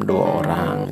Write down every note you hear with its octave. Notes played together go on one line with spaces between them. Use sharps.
G#3 C#5
D#3 D5
D#3
B3